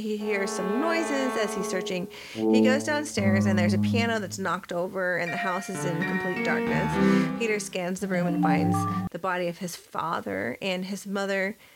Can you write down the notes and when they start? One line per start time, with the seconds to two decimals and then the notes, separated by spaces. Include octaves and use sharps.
0.18 F#2 A3 G#4
2.36 A2
3.17 G#2
5.27 F5 A#6 D7
5.74 D3
6.00 F#3 A#6 D7
6.36 A#3 C#7 E7
6.66 D#2
6.92 E3 G3 C4 G4
8.02 F#3
8.14 F3
8.28 D4
8.43 G5
8.57 G#2
8.74 D6
8.87 F#3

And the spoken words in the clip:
He hears some noises as he's searching. He goes downstairs and there's a piano that's knocked over, and the house is in complete darkness. Peter scans the room and finds the body of his father, and his mother